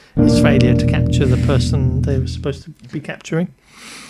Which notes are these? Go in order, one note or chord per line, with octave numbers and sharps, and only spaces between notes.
E1 A#1 A#3 D4